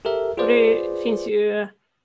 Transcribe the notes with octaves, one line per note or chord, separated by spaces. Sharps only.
G4 A4 A#4 E5
F4 G#4 B4 C5 D5